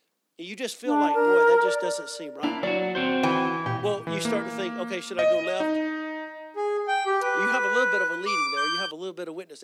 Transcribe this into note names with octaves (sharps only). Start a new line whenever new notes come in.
D4
A#4
D5
A#3 D4 E4
F#3 F4 F#4 D5
C4 F#4 C5
E3 G5
A#2 G4
E3
A#3
D#5
D#4
G#4
G5
G4
B4
D6
G6